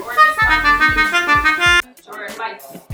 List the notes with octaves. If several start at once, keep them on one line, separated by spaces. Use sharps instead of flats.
D#5
A4
D#4
D4
D#4
D#4
F4
D4
D#4
F4